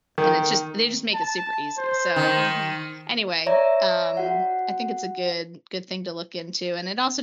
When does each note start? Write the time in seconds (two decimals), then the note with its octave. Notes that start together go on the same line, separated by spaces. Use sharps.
0.18 D#3
1.14 A5
1.78 C5
2.16 D#3
3.46 C#5 D5 E5 A#5
4.17 F#4 F#5